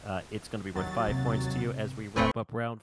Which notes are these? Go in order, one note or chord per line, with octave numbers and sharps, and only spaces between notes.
D#2 F#3 A6
C3
D#1 A2 A3 C4 B4 G5 G#5 C#6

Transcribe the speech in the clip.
Uh, it's going to be worth five points to you as we wrap up round